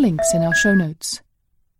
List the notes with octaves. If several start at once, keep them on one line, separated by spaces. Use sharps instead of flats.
E5
G#6